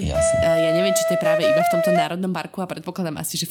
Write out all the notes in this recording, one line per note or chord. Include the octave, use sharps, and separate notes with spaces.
E5
D#5
D#5
F5
E5
D#5
F5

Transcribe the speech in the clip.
Jasne. Ja neviem, či to je práve iba v tomto národnom parku a predpokladám asi, že